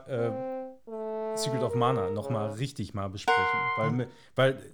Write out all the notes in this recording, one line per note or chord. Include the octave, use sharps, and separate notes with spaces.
C4
A3
A#4
C#3
A#4 F#5 C6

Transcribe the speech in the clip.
äh, Secret of Mana noch mal richtig mal besprechen. Weil, mit, weil